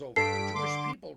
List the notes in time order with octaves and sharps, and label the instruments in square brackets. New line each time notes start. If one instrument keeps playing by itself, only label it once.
[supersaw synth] G2 B6 D7 [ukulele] A4 [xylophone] C7
[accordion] D3 C6 [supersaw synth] D6